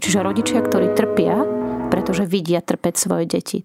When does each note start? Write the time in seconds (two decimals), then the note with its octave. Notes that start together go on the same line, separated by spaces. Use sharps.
0.05 G#2
0.22 G#2
0.39 B3
0.57 G#3
0.75 G#3
0.92 G#3
1.09 G#3
1.27 G#3
1.44 B2
1.61 C2
1.80 C2
1.97 B3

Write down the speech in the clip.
Čiže rodičia, ktorí trpia, pretože vidia trpeť svoje deti.